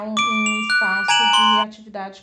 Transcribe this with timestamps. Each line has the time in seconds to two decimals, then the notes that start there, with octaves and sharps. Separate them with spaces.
0.17 D6 D7
0.46 F7
0.70 F#6
1.08 G#5 A#5 G#6 D7 E7 F#7
1.33 C6 F#7 G7